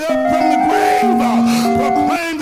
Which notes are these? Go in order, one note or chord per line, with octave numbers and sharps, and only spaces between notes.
C4 D#5
F5
D#4 F#5
G5
G#4 G5
F#5
A#3
A#3
G4 F5
F#5
D4